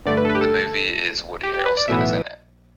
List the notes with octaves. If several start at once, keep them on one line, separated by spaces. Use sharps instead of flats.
G2 D3 A3 D5
B4
A4
B4
G4
A4
G4
G4
B4
D5
B1 A2 E3 B3 E5